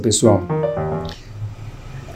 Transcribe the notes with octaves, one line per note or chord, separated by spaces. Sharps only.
F3
D#3
D5
D#2
E2